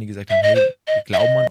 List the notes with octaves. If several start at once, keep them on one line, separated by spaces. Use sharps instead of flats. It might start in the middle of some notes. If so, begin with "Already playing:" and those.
E5
D#5
C5
D#5
E5
D#5